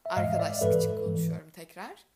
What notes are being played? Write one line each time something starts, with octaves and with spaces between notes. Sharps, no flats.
E5
G#2 E3 G#3 D#5 F5
D5 E5
G#2 E3 G#3 A4 B4
G#2 E3 G#3